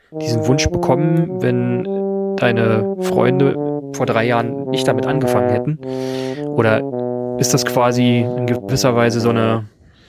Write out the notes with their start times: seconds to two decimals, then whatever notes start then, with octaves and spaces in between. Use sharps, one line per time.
0.15 D#3
0.71 F3
1.27 F#3
1.84 G3
2.41 G3
2.96 F#3
3.53 D3
3.81 C#3
4.66 C3
5.22 B2
5.79 C3
6.36 D3
6.64 C#3
6.92 B2
8.61 G2
9.17 G2